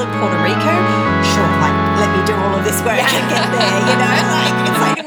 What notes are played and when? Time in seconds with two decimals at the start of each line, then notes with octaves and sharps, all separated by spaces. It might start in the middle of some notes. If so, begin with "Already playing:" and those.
Already playing: A2 G#3 D#4
0.14 C#5
0.38 G#5
0.48 F#5
0.57 E5
0.66 D#5
0.75 C#5
1.05 F#2 E3 G#3 C#4 B4
1.36 B4
1.43 A4
1.51 B4
1.68 A4
1.98 G#4
2.28 A4
2.59 F#4
2.90 B2 F#3 A3
3.20 G#4
3.51 F#4
3.82 F#4
4.05 G#4
4.28 F#4
4.51 F#4
4.74 D#3 G#3 C#4 E4 A4